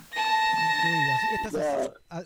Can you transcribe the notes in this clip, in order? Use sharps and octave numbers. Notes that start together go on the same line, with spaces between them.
A5 A#6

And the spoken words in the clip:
Increíble. Así que estás Ya.